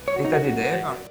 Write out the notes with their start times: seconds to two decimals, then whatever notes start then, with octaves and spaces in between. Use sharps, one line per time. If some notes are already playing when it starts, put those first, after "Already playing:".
0.08 C#5
0.16 F#4
0.25 D#4
0.33 F#4